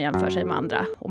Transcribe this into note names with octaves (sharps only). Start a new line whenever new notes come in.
F#2 F#4
A4
A4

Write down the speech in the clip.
jämför sig med andra och